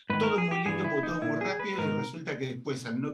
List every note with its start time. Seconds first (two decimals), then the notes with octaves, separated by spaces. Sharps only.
0.10 G#2 D#3 B4
0.23 A#4
0.38 G#4
0.51 G4
0.66 G2 E3 G#4
0.84 E4
1.03 D#4
1.22 A#2 E4
1.41 G#4
1.60 B4
1.78 G#2 D#3 A#4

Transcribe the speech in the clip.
todo es muy lindo porque todo es muy rápido y resulta que después al no